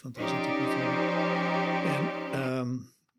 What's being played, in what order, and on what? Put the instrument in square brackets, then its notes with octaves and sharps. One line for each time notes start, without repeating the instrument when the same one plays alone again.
[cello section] F3 C#4 D#4 G4 C5 D5